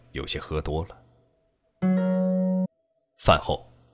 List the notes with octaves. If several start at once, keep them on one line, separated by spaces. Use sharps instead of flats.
F#3
A#4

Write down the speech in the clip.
有些喝多了。饭后，